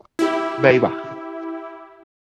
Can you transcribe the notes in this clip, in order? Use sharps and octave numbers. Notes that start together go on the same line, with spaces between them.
E4 G4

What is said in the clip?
Va.